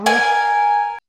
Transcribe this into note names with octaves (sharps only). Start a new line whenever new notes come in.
A#4 G#5